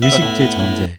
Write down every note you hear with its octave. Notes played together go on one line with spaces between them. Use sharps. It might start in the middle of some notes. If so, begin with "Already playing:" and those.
B3 E5
A2
B3
A2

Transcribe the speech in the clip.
의식제 전제.